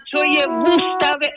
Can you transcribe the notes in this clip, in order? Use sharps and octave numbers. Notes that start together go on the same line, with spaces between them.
F#4
E4
F#4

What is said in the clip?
čo je v ústave,